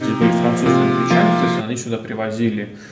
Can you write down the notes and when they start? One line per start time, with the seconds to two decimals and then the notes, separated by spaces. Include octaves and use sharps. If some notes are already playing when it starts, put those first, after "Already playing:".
Already playing: C3 D#4
0.21 F3 A#3
0.66 C3 F4
1.11 F3 A#3 F4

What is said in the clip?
Здесь были французы и англичане, соответственно, они сюда привозили